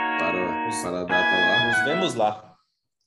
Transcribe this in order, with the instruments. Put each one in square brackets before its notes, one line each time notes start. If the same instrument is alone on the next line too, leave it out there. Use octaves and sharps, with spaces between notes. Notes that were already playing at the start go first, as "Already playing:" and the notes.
Already playing: [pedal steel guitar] A#3 D#4 F#4 A#4 C#5
[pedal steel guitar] A#3 E4 B4 [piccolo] G#5
[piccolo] F#5
E5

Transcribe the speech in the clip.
Para, nos, para a data lá. Nos vemos lá.